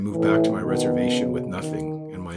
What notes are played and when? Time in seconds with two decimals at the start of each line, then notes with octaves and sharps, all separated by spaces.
0.12 A2 E3
0.61 B2 D#3
1.11 C#3
1.60 D#3